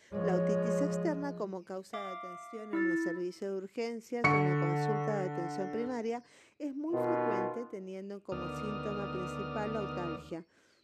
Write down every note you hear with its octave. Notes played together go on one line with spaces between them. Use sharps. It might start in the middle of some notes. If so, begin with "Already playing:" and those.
F3 G#3 C#5
E5 F5 D6
E4 E6 A6
D3 C#6 C#7
B2 D#3 F4
D2 D#3 B3 D5 D#6 F6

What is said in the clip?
La otitis externa como causa de atención en el servicio de urgencias o en la consulta de atención primaria es muy frecuente teniendo como síntoma principal la otalgia.